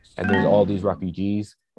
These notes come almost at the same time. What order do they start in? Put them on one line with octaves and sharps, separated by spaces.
A3 G#3 C4 D#3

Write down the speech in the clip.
and there's all these refugees,